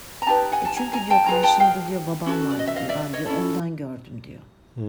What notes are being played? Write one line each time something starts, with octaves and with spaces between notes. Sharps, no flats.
A#5
D#4 G4 B4 G5 A5
F#5 G#5
A5
G#5 A#5
G#5 A#5
G5 A5
F4 G#4 B4 G#5 A#5
G5 A5
F5 G5
C#4 F#4 A4
D5
D#5
E5
D#5 F5
D5 E5
C#5 D#5
C#4 E4 A4